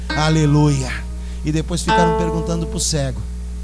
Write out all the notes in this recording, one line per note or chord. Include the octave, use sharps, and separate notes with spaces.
D#4
A3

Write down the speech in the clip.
Aleluia. E depois ficaram perguntando para o cego: